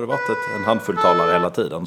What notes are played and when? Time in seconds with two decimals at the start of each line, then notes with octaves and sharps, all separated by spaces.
0.11 B4
0.96 A4